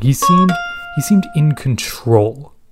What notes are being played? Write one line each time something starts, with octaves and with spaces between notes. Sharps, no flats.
C#5
F5